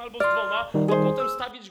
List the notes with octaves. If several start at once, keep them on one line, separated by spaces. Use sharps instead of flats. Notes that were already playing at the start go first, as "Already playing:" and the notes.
D5 C6 F6
D#3 G3 D#4
G#4 C5
E6